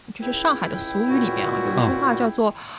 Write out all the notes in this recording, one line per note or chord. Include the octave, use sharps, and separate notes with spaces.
C#2 E4 G5
A#2 F#4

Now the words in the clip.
就是上海的俗语里边啊，有一句嗯。话叫做